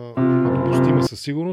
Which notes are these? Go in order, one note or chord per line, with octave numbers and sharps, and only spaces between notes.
C3 F4
F#1
F4
C3